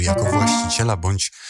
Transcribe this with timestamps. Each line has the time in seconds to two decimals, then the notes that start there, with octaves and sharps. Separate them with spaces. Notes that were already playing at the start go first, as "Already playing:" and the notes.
0.07 G3
0.16 A#2
0.24 B2
0.32 D4
0.41 A#3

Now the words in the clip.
jako właściciela bądź